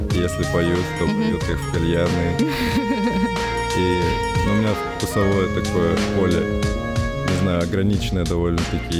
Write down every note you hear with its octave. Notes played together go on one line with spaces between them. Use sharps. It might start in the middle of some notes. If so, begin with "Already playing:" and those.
Already playing: G#2
D#5
C#3
D#5
D#3 A#4
D#3
C#3 C#5
A#4
G#4
A#4
C#3
A#2
F2
F2 C#5
A#4
G#4
A#4
D#5
G#2 C#5
A#2
C#3
A#2